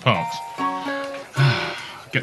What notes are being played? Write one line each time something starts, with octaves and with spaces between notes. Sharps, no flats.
F5 G5 A#5
F#3 C#4 A#5
C#4 C#5
D#3 F#3 G3 F4